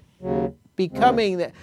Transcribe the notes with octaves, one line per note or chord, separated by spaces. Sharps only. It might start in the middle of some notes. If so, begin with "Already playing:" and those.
D#2 C#3 F#3
D#2 C#3 G#3 C4